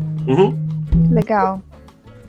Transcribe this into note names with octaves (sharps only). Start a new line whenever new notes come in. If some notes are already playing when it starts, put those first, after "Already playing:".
Already playing: D#3
E3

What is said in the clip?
Uhum. Legal.